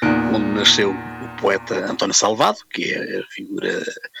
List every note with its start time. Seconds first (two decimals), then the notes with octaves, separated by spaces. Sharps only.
0.02 E2 A#2 D#4 F#6 D7